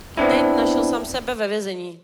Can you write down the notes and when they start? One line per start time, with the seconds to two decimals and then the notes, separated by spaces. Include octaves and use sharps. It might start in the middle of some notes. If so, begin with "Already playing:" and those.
0.17 B3 C4 D4 E4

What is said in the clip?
A teď našel sám sebe ve vězení.